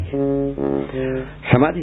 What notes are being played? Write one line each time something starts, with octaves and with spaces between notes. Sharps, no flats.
C#3
C#2
C3